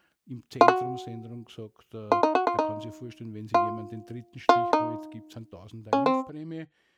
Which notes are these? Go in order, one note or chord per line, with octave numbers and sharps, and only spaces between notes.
F4
F#4
F4
D#4
F#4
F4
D#4
F4
F4
D#4
C#4
C4